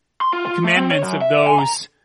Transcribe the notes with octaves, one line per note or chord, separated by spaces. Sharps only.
C6
F4
F4
A3
C4
C#5
F#2
E5
G#5
A#5